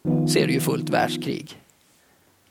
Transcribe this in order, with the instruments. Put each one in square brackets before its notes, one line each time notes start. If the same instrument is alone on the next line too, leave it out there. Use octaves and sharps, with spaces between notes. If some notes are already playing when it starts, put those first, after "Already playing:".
[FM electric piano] D#3 F3 B3 D#4 F4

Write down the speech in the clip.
ser du ju fullt världskrig.